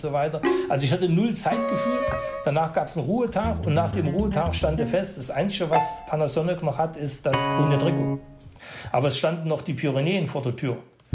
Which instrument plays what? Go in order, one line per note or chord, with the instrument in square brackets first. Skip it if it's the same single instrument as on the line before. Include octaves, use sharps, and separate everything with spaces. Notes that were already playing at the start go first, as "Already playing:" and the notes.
[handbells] C#4 F4 F#4
[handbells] A#3 [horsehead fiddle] C#5 D#5
[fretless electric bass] E2
G#2
G#2
G2
F3
C2
G3
E2
C#2
A#3
[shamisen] F5 F#5 A5
[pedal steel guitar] C#3 C#5 D#5 F#5 B5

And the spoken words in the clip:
so weiter. Also ich hatte null Zeitgefühl. Danach gab es einen Ruhetag und nach dem Ruhetag stand fest, das Einzige, was Panasonic noch hat, ist das grüne Trikot. Aber es standen noch die Pyrenäen vor der Tür.